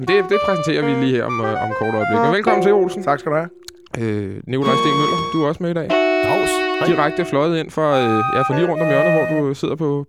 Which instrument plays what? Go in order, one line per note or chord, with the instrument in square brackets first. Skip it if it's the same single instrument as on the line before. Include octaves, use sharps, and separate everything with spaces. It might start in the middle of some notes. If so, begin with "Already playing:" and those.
[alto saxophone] F#4
D5
A#3
[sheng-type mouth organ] D6
G4
F#5
C5
G5
F5
A#3
[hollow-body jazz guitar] F4 F#4 C5 D5 F#5
[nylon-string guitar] F3 G3 A#3 [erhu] C#6
[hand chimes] D#4 E5 [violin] F#4
[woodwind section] G5 D#6
G4 B4 C#5 D#5 A5
E3 D#5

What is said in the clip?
Men det, det præsenterer vi lige her om, øh, om kort øjeblik. Men velkommen til, Olsen. Tak skal du have. Øh, Nikolaj Sten Møller, du er også med i dag. Dags. Hej. Direkte fløjet ind fra, øh, ja, fra lige rundt om hjørnet, hvor du sidder på,